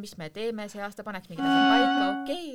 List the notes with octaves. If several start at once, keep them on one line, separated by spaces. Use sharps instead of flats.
C#4 F#5